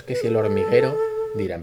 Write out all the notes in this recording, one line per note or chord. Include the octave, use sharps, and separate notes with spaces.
B4
G#4
A4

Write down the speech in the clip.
que si el hormiguero, dirán,